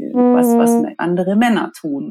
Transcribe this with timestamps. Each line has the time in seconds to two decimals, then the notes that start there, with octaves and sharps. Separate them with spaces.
0.15 B3
0.46 A#3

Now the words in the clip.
was, was andere Männer tun.